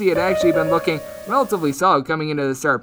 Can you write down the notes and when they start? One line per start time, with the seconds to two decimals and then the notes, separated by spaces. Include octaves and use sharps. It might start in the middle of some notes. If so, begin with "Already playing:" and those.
0.15 D5
0.29 D#5
0.41 D5
0.54 C#5
0.67 C#5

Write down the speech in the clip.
He had actually been looking relatively solid coming into the start.